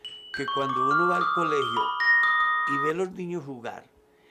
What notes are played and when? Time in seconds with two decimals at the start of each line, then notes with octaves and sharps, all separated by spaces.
0.05 F#7
0.34 G6
0.48 C#6
0.69 D6
0.91 F6
1.21 D#6
1.62 G7
1.77 B5
2.00 A#6
2.23 D#6
2.40 D#6
2.67 D#6